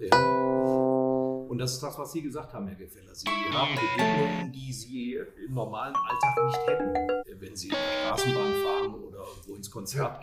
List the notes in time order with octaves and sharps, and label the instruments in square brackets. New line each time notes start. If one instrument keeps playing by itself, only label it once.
[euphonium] C3 [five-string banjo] B4
[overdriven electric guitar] E4 [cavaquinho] C#6
[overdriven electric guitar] D3
[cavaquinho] B4 [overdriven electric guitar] C#5 B5
[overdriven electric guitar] F3 G#3 [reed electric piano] A3 C#5 [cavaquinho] A5
[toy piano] C#6
B5
G#5
A#4
F#5
B4
D4
F#5
B4
[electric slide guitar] D#4 C#5
G4